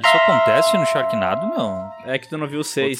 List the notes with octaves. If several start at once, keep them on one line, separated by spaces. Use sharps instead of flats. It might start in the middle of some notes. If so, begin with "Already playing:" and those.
E5 F5 A#5 C6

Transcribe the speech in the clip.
Isso acontece no Sharknado, meu? É que tu não viu o Ou tu 6.